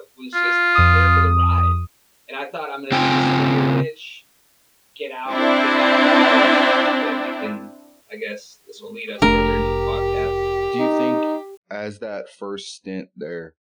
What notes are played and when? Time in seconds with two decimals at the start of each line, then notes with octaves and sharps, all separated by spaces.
0.34 F4
0.75 F2 D#6
2.92 C#3 C4 F4 G5 G#5
5.30 C4 D4 E4
9.22 F1 A3 D4 G4 A#4
10.80 D#4